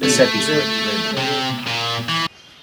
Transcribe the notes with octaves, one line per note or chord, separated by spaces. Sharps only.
A3
C3
A#2
E3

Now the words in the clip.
The Red, sap is red. red, Red.